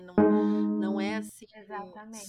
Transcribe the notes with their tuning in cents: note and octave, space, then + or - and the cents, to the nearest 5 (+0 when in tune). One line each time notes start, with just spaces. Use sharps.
G#3 +20 D#4 +0